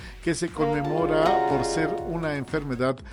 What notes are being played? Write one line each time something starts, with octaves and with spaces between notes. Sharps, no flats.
A#3
C#3 G3 F4 A5
F#4 D#5 A#5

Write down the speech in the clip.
que se conmemora por ser una enfermedad